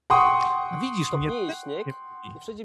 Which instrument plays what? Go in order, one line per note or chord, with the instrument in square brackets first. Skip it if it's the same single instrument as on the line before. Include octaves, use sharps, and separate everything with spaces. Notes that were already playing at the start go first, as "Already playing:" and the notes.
[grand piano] F#5 G5 C6 C#6 D#6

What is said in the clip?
A widzisz Stopnieje mnie... Śnieg i wszędzie